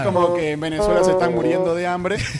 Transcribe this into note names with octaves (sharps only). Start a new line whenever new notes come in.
F3
G#3
F#3
B2
A#2
B2
F#3